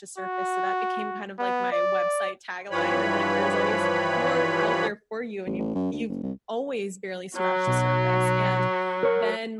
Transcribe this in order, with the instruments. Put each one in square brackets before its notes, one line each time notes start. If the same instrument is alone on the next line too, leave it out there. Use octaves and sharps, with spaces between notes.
[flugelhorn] F#4
B3
D5
[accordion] G2 E3 F3 B4 C#5 B5
[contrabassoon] A1
A1
F#2
D2
F#1
C2
[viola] F#3 F#4
[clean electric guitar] B1
A#4 C#5